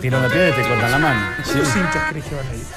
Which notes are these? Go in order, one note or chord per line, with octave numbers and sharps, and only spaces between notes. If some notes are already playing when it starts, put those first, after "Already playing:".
B4
B4
C#5
G#4
F#4
D#4
F4
C#4
D#4
C#4
D#4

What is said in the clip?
tiran la piedra y te- te, te cortan la mano. ¿Cuántos Sí. hinchas crees que van a ir?